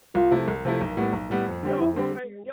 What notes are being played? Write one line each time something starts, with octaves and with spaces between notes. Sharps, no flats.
C2 F4
C3 F3 A3 E4
C2
C3 F3 A3 E4
B1
A2 G3 B3
B1
A2 G3 B3
F2
D3 G3 C4 G4
F2 E4
D3 G3 C4 G4